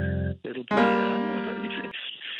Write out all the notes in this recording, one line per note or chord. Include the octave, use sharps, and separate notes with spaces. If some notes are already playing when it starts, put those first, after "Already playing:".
Already playing: F2 C3 G3
G#3
G3 A#3